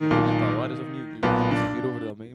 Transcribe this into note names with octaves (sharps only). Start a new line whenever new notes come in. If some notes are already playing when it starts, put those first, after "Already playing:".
Already playing: D#3 D#4
B1 A#2
B1 A#2 B3
D4